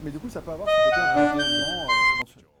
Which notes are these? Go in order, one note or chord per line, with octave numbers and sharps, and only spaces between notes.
D#5
F#5
D4
G6
C6